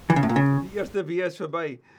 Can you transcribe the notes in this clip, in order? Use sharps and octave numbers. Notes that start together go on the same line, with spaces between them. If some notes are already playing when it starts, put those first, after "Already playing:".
E3
C#3
A2
A#2
C#3